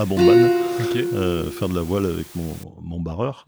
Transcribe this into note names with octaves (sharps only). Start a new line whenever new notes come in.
F4 F#4 A#5